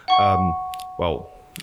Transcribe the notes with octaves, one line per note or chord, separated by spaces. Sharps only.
F#5 C#6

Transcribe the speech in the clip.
um, well